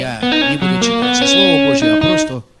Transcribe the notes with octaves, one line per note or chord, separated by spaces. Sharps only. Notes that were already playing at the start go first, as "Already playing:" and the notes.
B3
D#4
C#4
F#3
A#3
B3
C#4
D#4
D#4